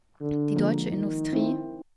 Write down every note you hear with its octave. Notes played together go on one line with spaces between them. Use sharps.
D3
F3 G#3 A#3
D#3
C4 D#4 E4